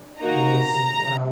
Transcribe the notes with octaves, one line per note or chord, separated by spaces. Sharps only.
A#3 D#4 F#4 A#5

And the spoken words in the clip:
ini orang